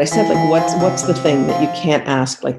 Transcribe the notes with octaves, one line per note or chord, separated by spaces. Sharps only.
E3
E3
F3
C3
C3
C3
F3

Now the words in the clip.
I said, like, what's what's the thing that you can't ask, like